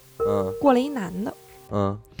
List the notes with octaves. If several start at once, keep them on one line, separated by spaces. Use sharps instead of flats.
A#4
A#5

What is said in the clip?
嗯过来一男的，嗯